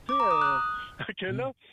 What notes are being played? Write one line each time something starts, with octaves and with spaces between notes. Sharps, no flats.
D6
A#5
D#6
F#6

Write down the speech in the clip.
Tu sais, euh, que là,